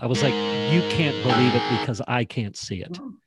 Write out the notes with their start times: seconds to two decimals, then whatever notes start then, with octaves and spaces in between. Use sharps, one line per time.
0.15 G#2 A#4
1.30 D#3 G#4 G5 E6 F#6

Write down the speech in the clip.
I was like, you can't believe it because I can't see it.